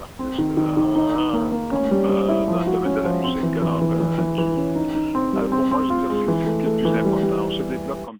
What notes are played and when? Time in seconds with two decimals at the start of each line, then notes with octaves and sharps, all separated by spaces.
0.19 C4
0.38 D#3
0.57 D#3
0.77 D#3
0.96 D#4
1.14 D#4
1.33 A#3
1.52 A#3
1.72 C#4
1.91 G3
2.09 G3
2.29 E4
2.48 F3
2.67 F#4
2.85 C#4
3.05 F3
3.24 C4
3.43 E3
3.62 E3
3.81 E3
4.01 E3
4.18 E3
4.38 E3
4.57 C#4
4.75 D#4
4.95 D#4
5.15 C4
5.33 G3
5.52 C4
5.71 C4
5.90 F4
6.09 G#3
6.28 E3
6.47 A3
6.66 A3
6.85 E3
7.05 G3
7.23 G3